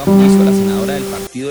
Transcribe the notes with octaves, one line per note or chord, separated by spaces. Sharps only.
G3